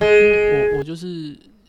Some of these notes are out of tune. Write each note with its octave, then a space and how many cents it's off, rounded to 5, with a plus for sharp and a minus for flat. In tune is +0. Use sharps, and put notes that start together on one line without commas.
G#3 +10